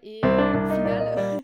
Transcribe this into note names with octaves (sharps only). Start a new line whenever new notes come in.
C2 C4
D4
C2 D4
D#4
A#2 D5
D#5
G3 D5